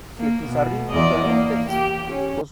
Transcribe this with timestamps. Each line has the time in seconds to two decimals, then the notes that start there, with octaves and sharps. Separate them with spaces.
0.18 A#3
0.46 B2
0.89 E2 D5 D#5
1.25 A#3
1.70 G4
2.11 C#4